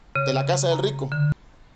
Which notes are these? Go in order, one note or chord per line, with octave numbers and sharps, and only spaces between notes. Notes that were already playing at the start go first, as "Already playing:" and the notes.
C#3
A#5
D3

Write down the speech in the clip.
de la casa del rico.